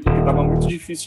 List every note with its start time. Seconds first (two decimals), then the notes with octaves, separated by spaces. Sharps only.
0.06 D#1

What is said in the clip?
porque estava muito difícil